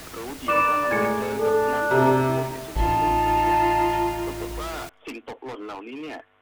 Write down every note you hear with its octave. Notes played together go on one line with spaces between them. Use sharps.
A#4 B4 D5 D6 E7
A2 G#3 A#4 G#6 C#7
D4 A4
C3 A#5
A1 D#4 F4 A5